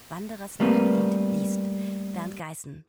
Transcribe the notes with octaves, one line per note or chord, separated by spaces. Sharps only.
G3 A3 A#3 C4 B4